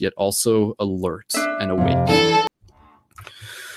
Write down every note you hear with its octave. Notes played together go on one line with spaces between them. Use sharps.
D4 E5
F2 C3
E3 D4 A4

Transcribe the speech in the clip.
yet also alert and awake